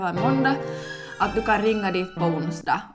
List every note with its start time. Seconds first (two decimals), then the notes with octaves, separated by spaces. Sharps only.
0.16 C3 D#3 A#3 G4 A#4 C5
0.83 G#6
1.21 G1 G5 E7
1.62 E6 F#6
2.17 E3 D4